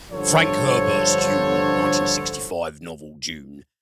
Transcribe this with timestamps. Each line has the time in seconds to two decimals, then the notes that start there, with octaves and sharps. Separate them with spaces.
0.12 G2 D3 F3 A4 C5 C#5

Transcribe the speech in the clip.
Frank Herbert's Dune, 1965 novel Dune.